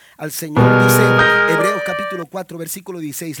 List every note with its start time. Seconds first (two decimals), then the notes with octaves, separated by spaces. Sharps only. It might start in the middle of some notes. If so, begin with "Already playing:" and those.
0.57 B2 G3 G#3 A#4
1.18 D#6 G6 A#6
1.58 D5